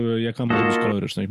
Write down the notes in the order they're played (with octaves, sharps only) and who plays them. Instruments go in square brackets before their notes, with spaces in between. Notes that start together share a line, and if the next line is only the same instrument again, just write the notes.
[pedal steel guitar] A#3 A4 D#5 [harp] F4 F#4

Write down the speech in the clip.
e, jaka może być kaloryczność.